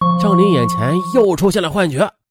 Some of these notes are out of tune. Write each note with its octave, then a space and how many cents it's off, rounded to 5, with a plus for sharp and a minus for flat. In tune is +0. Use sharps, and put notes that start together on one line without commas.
F3 +0 C#6 +0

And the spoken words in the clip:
张林眼前又出现了幻觉。